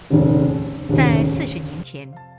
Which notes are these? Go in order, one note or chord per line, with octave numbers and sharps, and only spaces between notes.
F1 D#2 C#3
F1 D#2 C#3